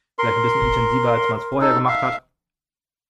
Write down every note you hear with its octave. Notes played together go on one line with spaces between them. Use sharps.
A#4 C6
D#4 A4
E5 F5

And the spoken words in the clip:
Vielleicht ein bisschen intensiver, als man es vorher gemacht hat.